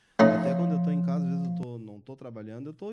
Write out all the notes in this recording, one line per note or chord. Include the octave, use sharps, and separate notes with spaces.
F3 A3 C#4 D#4 C#5